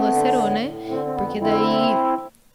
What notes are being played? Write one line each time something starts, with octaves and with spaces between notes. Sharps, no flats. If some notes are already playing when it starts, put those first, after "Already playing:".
Already playing: A3 B3
D3
A2
A2
D3 C4
C4
F2 B3
D3 C4 E4